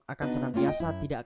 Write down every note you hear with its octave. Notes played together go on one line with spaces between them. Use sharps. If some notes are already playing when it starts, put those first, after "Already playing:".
B3 D4 D#4 F#4 B4 D#5
A3 A#3 C#4 F4 G5
D#5 G5
F#2 E4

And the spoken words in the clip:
akan senantiasa tidak